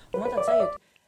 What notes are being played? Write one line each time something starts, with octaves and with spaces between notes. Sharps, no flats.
B4
B4
D5
E5
D5